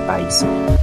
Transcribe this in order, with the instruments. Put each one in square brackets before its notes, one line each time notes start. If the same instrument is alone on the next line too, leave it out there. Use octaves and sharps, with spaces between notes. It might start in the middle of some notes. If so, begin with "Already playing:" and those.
Already playing: [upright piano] C#2 C#3 F#3 A3 [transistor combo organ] D5 E5
[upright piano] C#2 C#3 F#3 A3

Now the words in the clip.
país.